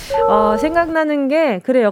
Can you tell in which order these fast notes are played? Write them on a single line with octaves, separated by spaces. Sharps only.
C#5 A5 A#4 E6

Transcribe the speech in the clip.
어, 생각나는 게, 그래요.